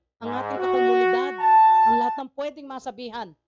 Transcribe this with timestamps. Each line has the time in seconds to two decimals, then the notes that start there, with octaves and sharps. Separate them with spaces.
0.23 G#2
0.58 F#4
1.40 A5